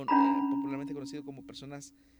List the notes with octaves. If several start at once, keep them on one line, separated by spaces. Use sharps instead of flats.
C#4 D4 A#5 B5